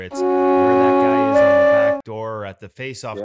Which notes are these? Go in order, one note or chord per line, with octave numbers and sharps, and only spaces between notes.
C#4 F#4
D5